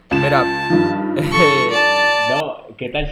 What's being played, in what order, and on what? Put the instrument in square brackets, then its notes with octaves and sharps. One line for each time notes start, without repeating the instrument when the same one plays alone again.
[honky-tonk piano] C#2 E7 [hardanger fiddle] A5
[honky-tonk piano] G2 D#3 F3
[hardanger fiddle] A4 C#6
D5 A5